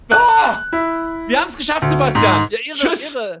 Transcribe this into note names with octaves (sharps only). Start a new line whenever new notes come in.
F#6
E4
D2
G#2